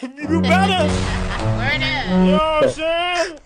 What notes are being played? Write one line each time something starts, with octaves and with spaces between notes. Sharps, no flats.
F#2
F#2
A2
C3
F#3